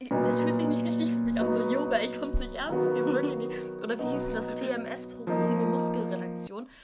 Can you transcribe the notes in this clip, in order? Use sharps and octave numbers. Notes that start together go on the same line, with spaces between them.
A#2 F#3 B3 D#4
F#3 B3 D#4 F#4
D#3 F#3 B3 F#4
B2 F#3 B3 D#4
F3 A#3 D#4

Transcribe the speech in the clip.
das fühlt sich nicht richtig für mich an, so Yoga. Ich konnte es nicht ernst nehmen, wirklich nicht. Oder wie hieß denn das? PMS, progressive Muskelrelaktion.